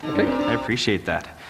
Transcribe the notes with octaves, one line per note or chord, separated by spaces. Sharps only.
D3 D#4
C3 D4
A#2 C4
C3 D4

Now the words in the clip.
Okay. I, I appreciate that.